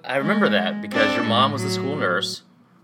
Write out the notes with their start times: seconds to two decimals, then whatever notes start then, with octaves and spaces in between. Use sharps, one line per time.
0.21 G#3
0.92 C4 D4 A4
1.23 A2 G#3
1.58 F#3